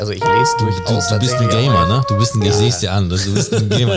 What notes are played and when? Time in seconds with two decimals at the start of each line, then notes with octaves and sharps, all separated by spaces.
0.21 A#4
0.94 F5
1.31 D#5
1.67 C#5
2.04 C#5
2.41 G#4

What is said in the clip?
Also ich lese Du, du, durchaus du bist ein Gamer, ne? Du bist ein, ich sehe es dir an, du bist ein Gamer.